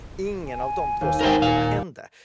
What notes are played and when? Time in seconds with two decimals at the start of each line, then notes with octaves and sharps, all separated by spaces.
0.46 G#5
1.01 D#2
1.21 A#4 C5 G5
1.42 A#2 F5